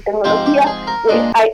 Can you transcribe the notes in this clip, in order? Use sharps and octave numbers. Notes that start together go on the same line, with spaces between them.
G#2 F3 C4 G4
G4
G#4
A#4
A#2 G#3 D4 D#5